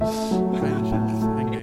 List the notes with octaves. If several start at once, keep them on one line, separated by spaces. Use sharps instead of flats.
A3 E5
F#3
A2
A2
A3